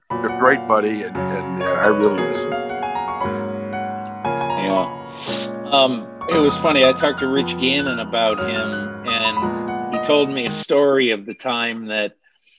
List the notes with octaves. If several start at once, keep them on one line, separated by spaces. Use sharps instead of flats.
A#2 F#3 B3 B5
F#5
F5
F#2 C#3 F#3 C#4
C#5
D#5
C#5
B4
A#4
B2 F#3 A#3 C#4 G#4
G#4
F5
F#5
G#5
A#5
C#6
G#2 F#3 A#3 C#4 B5
F#5
C#3 F3 A#3 C#4 G#5
G#5
A#5
C#6
B5
A#2 G#3 C#4
C#6
F2 C#3 G#3 B3 D#6
D#6
D#6
D#6
F#6
F6
F2 F3 B3
F#6
F6
D#6
G#2 F#3 C#4 F6
F6
F#6
D#6
B5
B5
A#2 F3 G#3 B3 A#5
F#5
D#5
D#3 G#3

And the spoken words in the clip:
a great buddy, and and uh, I really miss him. Yeah, um, it was funny. I talked to Rich Gannon about him, and he told me a story of the time that